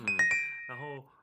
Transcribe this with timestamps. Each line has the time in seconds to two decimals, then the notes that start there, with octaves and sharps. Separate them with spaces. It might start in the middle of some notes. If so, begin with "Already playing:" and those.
0.08 D#7
0.19 A#6
0.31 D7